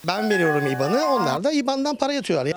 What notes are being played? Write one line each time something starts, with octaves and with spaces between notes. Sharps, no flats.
F#5
G#5
F#4
D5
D5
C6
A#3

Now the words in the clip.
Ben veriyorum IBAN'ı onlar da IBAN'dan para yatıyorlar.